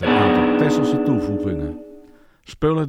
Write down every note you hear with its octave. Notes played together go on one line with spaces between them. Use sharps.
B3 D4 D#4 G#4 B4 C#5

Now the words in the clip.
een aantal Tesselse toevoegingen. Spullen